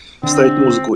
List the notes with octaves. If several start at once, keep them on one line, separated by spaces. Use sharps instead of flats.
D3 C4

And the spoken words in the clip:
ставить музыку.